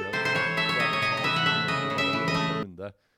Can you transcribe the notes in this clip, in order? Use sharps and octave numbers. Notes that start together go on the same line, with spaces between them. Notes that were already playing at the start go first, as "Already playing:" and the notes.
Already playing: A4
C3 C5
C5
E3 C#5
A3 E5
C#5
C3 D#5
C#5
C3 D#5
D#5
E3 E5
F#5
A3 E5
C#3 D#5
C#3
E5
E3
D#5
A3